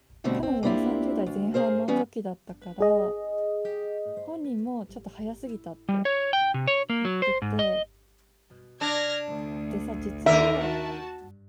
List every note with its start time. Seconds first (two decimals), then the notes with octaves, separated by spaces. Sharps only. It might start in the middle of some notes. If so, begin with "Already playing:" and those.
0.24 B2 D3 G3 A3 C4 D4
0.43 C4
0.63 A#3 C4 D4 E4 F4 G4
1.26 D2
1.54 G#4 A#4 C5 F5
1.88 E3 G3 B3 C#4
2.80 G#4 D#5
5.89 G3
6.05 C#5
6.33 G5
6.54 C3
6.68 C#5
6.90 A#3
7.05 F#3
7.22 C5
7.42 G#2
7.59 D#5
8.81 D4 F6 G#6 A#6
9.29 D2
10.26 D#2 D3 D#3 A#4 E5
10.59 F#4 A5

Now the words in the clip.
彼女が30代前半の時だったから 本人もちょっと早すぎたって言っててでさ術後